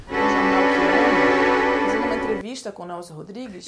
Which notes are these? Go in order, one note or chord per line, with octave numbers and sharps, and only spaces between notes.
C#4 D4 F#4 G4 A4 B4